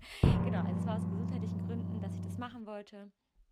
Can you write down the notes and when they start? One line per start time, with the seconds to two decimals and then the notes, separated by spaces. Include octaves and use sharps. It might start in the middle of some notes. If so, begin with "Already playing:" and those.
0.23 G2 A#2 F3 G#3